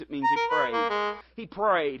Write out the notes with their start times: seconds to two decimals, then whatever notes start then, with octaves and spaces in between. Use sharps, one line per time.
0.23 A#5
0.36 A#4
0.50 B4
0.72 A#3
0.89 G#3